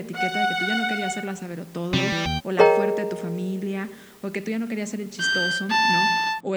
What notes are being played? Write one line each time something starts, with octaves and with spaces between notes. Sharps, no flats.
F#5
C3 F3 G3
E3
D#2 G5
G#4 A#4 C#5 D#5 G5 A#5
G6
A5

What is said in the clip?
etiqueta de que tú ya no querías ser la saber todo o la fuerte de tu familia o que tú ya no querías ser el chistoso, ¿no? O